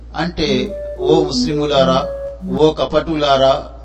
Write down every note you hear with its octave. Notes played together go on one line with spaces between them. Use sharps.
G#3
D5
F#4
B3
A4
F3
C#5
F#3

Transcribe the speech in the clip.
అంటే ఓ ముస్లిములారా ఓ కపటులారా